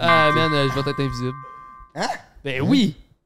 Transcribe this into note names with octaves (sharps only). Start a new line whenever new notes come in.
C6 D6 G6 A#6 C7